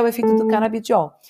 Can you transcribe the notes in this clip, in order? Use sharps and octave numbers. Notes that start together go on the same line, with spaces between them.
A3 A4